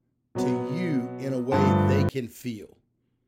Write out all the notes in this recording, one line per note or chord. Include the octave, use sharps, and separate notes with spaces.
B2 F#3 B3
G2 D3 F3 A3 A5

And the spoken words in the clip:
to you in a way they can feel.